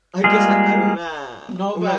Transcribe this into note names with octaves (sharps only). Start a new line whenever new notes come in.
G3 G#3 A#3 F4 G#4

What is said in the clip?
Hay que sacar una, No una va.